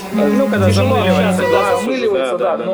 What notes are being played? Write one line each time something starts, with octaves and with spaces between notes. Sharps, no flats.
G#3
G2
F#3
B4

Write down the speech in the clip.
э, Ну, когда тяжело замыливается общаться, глаз да, уже, замыливается, да, да, да, да, но